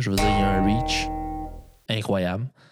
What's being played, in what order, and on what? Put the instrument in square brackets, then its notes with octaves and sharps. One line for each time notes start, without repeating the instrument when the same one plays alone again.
[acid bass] E1 [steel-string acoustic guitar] D#3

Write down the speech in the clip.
Je veux dire, il y a un reach incroyable.